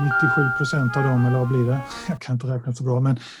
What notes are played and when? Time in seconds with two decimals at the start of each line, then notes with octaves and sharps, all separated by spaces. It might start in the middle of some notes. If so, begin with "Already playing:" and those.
Already playing: G4
0.11 F6
0.89 G#4
1.16 G4
1.43 F4
1.69 C#4
1.89 A#3